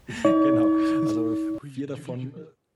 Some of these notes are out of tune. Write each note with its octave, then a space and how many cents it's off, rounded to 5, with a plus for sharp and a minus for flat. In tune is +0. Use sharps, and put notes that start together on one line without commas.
D#4 +45 C#5 +45